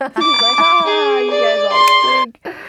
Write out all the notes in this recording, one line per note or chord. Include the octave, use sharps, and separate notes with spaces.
D6
G#4
D5
C6